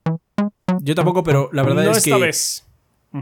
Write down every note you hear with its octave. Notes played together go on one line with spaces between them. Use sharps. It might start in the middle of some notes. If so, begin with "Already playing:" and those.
E3
G#3
F#3
D#3
C#3
B2